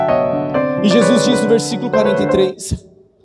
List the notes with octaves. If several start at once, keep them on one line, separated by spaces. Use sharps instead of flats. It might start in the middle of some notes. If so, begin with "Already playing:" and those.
Already playing: D3 F#3 E5 F#5 G5 A5
B3 C#5 D#5
D3
C4 C5 D5
F3
D5
G#3 B4 C#5
B4
D3
B4
D3
F#3
A3 C5
B4 C#5
D3
C5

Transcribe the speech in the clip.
E Jesus diz no versículo 43: